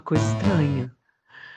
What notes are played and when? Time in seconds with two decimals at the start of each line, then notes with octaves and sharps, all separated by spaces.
0.15 A2
0.44 G2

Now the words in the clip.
coisa estranha.